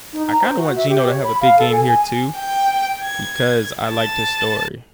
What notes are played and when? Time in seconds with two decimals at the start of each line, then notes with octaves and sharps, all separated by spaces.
0.13 D#4
0.27 A#5
0.42 C5
0.57 F#4
0.76 E5
0.89 G4
1.08 C#5
1.24 B5
1.41 F5
1.58 A4
1.73 G#5
1.86 G#5
2.36 G5
3.01 G#6
3.88 A5